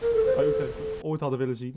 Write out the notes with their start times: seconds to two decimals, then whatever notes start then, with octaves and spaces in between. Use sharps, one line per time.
0.02 A#4
0.14 A4
0.26 C5
0.38 A4